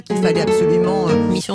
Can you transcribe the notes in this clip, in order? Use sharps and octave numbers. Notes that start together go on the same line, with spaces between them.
F#3 G#3 G#4
A3 A4
D#2 G#3 G#4
A3 A4
D#2
D#3
G2 A#3 A#4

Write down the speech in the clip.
qu'il fallait absolument euh, Mission